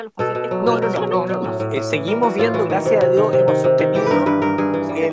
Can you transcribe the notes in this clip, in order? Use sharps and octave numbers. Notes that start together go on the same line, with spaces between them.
B2 A4
B2
F#3
B2
F#3 A#4
F#3
F#3
F#3
A2
A2
A2
E3
G3 A#4
E3 F#4
A2 F4
E3 F#4
D#3
C3
C3
D#3
C3
D#3
C3
D#3
E3 G4
G2 A#4 B4
G2 B4
G2 A#4
G2 G#4
E3
G3